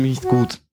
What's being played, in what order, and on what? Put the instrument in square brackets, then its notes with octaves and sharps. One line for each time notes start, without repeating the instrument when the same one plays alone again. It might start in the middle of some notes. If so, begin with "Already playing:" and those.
[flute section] F#4